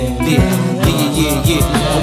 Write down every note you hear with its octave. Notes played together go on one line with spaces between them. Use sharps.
E4
E3
B3
F#3